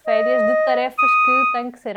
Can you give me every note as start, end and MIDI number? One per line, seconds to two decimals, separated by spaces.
0.07 0.84 75
0.99 1.59 87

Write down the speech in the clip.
férias, de tarefas que têm que ser.